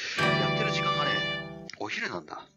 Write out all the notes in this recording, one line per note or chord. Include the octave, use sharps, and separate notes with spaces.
D2 E3 G3 D5 D6 G6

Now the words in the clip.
やってる時間がね、お昼なんだ。